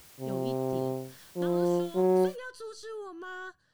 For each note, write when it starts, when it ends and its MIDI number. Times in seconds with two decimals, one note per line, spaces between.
0.20 1.12 48
1.36 1.83 53
1.95 2.24 54